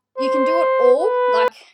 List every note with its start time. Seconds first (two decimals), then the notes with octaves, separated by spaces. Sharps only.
0.18 C5
0.99 B4